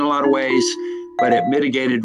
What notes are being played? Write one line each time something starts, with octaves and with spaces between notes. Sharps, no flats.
D#4
F4
F5
F5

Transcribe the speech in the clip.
a lot of ways, but it mitigated